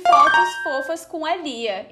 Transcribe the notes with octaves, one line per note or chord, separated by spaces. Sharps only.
F5
D6
C#6
G6
A#5